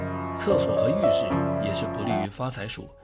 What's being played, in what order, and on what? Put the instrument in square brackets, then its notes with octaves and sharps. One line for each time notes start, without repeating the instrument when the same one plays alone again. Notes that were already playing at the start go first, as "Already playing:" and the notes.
Already playing: [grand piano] F#2 C#3 F3 [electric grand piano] D#5
[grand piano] F#2 C#3 F3 [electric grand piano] C5 D5
[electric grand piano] D5
C#5 D#5
D5 E5
[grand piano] F#2 C#3 F3
[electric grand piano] G5
[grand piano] F3 [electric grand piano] E5 F#5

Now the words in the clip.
厕所和浴室。也是不利于发财树